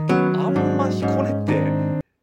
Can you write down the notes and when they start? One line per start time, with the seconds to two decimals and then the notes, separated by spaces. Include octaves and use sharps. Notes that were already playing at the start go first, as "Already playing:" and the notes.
Already playing: D#3
0.09 F#3 B3 C#4
0.48 C#4
0.55 G#2 C4 D4
1.02 G#2 C#4 D#4
1.48 D#3 C4 D4